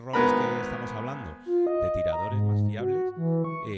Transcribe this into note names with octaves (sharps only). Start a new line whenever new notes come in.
G#1 B3 A#4 A#5 B5
F4
D#5
A#5
G#2
F#4
E3
C#6